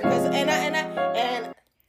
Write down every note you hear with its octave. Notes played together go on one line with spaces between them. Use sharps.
C3 F3 G#3 C#5 F5
D#5 F#5
C#5 F5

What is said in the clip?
Because and I and I and